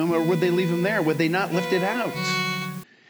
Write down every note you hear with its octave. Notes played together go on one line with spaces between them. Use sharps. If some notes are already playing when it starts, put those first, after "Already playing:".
E3 A#3 B4
F4 B4
D3 F3 F#3 F#4